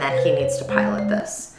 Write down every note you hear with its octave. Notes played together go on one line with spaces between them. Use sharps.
C3 C5
B4
C5
F2 C#5
G#3 C5
G#3 D5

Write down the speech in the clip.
that he needs to pilot this